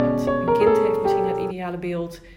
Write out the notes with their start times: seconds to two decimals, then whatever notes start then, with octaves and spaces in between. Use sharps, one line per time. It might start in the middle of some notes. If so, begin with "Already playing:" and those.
Already playing: B2 G#3 C#4 D5
0.27 C#5
0.48 A#4
0.61 G#4
0.66 A4
1.05 G4